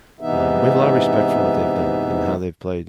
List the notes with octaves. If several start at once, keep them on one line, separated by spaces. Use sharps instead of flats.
G#2 C3 E3 B3 D#4 E5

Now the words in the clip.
um, we have a lot of respect for what they've done and how they've played.